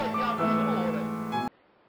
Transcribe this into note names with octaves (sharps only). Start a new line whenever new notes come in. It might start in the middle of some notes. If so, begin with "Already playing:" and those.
Already playing: G#2 E3 A3 A5
D6
G#2 E3 A3 E6
B2 G#5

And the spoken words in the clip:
ایام شروع ہو رہے